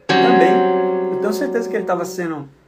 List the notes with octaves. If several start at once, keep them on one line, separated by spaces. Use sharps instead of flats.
F#3 G3 C4 C#4